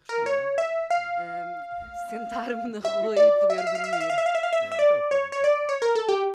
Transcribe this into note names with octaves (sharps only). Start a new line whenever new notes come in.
A#4
C#5
E5
F5
E5
D5
E5
F5
E5
F5
E5
F5
E5
F5
E5
F5
E5
F5
E5
E5
D5
C#5
C#5
D5
C#5
A#4
A4
G4